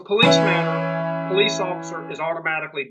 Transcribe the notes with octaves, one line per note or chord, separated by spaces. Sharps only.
E3 C#4 E4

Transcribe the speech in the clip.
police matter, a police officer is automatically